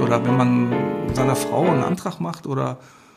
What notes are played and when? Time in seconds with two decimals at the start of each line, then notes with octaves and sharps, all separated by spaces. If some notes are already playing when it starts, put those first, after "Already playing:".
Already playing: C#3 F#3 A3 D4
0.26 F#3 B3 F#4 B4
0.71 G#3 D4 F4 A4
1.17 A3 D4 G#4
1.62 A2 G#3 B3 F4